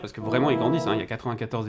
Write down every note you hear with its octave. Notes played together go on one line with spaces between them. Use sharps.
E3 A#3 E4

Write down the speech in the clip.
parce que vraiment ils grandissent. hein. Il y a 94